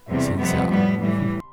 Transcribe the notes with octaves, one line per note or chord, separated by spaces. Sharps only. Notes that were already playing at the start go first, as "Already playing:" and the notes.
E2 C3 G3
F2 C3 G3 B3
A2 G3 B3
A2 E3 G3